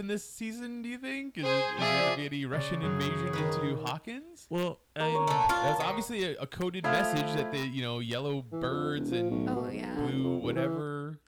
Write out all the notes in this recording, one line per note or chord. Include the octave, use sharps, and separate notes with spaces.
G#4 C5 G#5
F3 G#4 D5 E5
C#3 D5
F#2 F#3 G#4
D#3 D#4 B4
A#3
C#5
D3 A3
D4 F4
D#3 F#5
F3 A3 E4 F5
E3
F2
E1
F3
B1
B2
B1
D3
F1
F2
D#1
E3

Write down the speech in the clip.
in this season? Do you think? Is it is it gonna be any Russian invasion into Hawkins? Well, um, That was obviously a, a coded message that the you know yellow birds and Oh, yeah. blue whatever